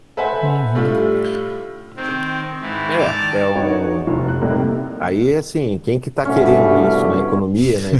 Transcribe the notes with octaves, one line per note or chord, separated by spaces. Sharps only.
A4 B4 C5 E5 F#5 G#5
A2 G3 A3 D4 F4
D#3 C4
G#2 D#3 E3
D#3 D5 A5 D6 F6
D4 D#4 F#4 B4 C#5
F1
F#6
A2 C3 G3 A#3 D#4 E4
C2 G2 B2 D3 A3 C#4